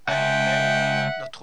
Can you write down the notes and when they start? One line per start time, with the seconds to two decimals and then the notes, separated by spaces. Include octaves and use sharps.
0.08 C#2 E5 F#5 G5